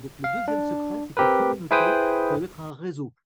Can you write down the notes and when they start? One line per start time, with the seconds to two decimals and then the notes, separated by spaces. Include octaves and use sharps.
0.24 F5
0.48 D4
1.17 C4 G4 A#4 B4
1.71 E4 G#4 B4 C5 G5 D#6